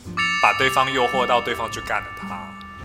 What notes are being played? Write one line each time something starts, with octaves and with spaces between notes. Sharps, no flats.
D6 E6 A6 C#7 F7